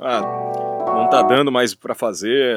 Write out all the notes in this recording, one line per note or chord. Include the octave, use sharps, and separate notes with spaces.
F#4
B2 G3 A3 G4
E4
F#3 F#4
D#4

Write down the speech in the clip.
Ah, não tá dando mais para fazer.